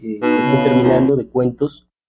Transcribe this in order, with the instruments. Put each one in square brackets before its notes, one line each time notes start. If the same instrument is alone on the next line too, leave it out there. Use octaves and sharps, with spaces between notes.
[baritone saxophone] B2 [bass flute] D#4
[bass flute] C#3
[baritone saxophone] D#2 [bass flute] F4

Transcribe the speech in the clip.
eh, recién terminando de cuentos,